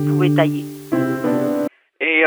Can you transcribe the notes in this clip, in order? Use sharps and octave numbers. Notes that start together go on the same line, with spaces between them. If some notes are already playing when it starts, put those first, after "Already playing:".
Already playing: D3 G4
C3 C4 E4
C3 B3 D4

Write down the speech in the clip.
pouvez tailler. Et